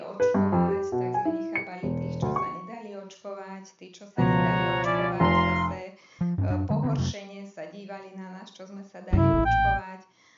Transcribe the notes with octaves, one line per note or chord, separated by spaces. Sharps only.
B4
G2
F2
G4
B2
G#5
E4
C#7
E1
D2
C#6
C#2 B2 F3 C#5 F#5 A#5
C#4 E4 D5
F1 F2 F4 A#5 C6
F3
G2 C4 C#4
F#2 D4
D3 F#3 G#3 A3
D3 D#3 B3 C4
F2 C3 F#3 A3
F#2 C3 E4
A1 A#2
G5